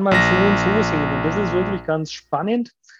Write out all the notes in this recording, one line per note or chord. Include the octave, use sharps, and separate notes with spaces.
A#1 A#6